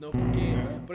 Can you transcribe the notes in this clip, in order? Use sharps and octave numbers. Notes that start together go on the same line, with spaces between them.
A1 B2